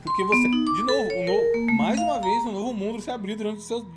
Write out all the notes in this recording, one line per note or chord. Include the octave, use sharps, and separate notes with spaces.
C6
B3
D#4
D6
A4
C#5
A#4
A#3
A3
F5
A#5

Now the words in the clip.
Porque você. De novo, o novo, mais uma vez, um novo mundo se abriu diante dos seus,